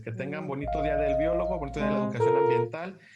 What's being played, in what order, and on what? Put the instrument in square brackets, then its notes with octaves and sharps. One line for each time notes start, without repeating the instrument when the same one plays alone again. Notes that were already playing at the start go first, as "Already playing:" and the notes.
[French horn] F#3
[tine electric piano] A1 F5 [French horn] D#5
[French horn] C3 [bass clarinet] G#3
[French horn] F4 [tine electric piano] A4 [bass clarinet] A#4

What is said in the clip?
Que tengan bonito día del biólogo, bonito día de la educación ambiental